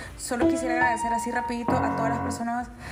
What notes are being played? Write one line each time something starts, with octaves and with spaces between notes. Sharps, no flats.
E4
A#5
F#1